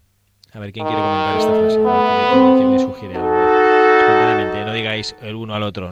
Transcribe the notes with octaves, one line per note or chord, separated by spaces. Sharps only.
D#3
A3
B3
C4
D#4 F#4 A4